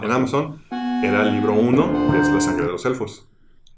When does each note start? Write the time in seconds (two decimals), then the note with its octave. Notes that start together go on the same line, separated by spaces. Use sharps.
0.72 B3 F#4 F#5 G#5
1.73 D#1 D2 A#3 F4
1.94 C5 F#5
2.08 D3 E3 A#5 G6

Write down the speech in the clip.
En Amazon era el libro 1, que es La sangre de los elfos.